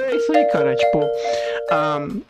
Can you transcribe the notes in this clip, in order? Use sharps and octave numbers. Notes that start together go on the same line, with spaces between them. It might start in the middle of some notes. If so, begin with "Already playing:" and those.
A#4
D5 F5
A#4
D5 F5
A#4
D5 F5
A#4
D5 F5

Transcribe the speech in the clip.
é isso aí, cara. Tipo, ah,